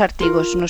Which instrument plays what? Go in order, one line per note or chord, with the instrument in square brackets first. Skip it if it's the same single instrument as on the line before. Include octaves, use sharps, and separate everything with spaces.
[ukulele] F4 A#4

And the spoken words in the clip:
artigos no